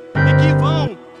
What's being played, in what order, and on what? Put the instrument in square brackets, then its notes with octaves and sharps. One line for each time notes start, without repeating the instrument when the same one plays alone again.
[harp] G1 C4 A#4 F#5 G6 B6